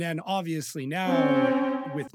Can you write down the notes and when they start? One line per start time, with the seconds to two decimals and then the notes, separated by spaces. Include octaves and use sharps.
1.07 C4 C#4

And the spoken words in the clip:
then obviously now with